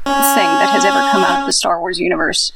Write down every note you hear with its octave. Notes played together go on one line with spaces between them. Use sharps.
C#4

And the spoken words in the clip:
thing that has ever come out of the Star Wars universe.